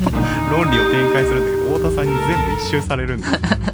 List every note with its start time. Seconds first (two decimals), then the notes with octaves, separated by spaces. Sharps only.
0.13 A#2 D3 D#4
0.73 G4
2.06 A4 A#4 A5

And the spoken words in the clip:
論理を展開するんだけど太田さんに全部一周されるんだよ。